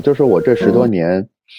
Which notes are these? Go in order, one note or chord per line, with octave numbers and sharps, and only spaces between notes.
A#4
F#3 A3 F4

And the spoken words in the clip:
就是我这十多年